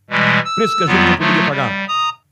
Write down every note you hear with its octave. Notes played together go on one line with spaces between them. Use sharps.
B2 E3 G3 G#3
E6
F2 F#3 G3 B3 F4
F3 F#3 A3 F4
G3
A#5 D#6